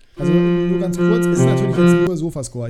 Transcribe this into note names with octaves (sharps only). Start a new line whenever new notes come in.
F3
F3
C3
F3